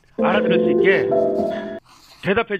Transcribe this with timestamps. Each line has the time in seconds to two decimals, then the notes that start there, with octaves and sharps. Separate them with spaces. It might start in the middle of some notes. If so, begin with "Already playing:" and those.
0.18 A3 C5
0.34 B4
0.48 F3 F#4
0.63 F4
0.78 A3 G4
0.98 B4
1.08 D3 E5
1.18 D#5
1.38 G#3 E5